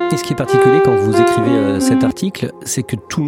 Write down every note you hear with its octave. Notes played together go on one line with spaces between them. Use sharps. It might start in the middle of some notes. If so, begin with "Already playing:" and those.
Already playing: F4
G4
F4
C#4
C4